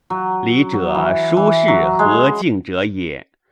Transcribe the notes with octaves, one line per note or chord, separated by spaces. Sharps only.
F#3
F#3
E3
E3
F#3
G#3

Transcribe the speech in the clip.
礼者，舒适和敬者也；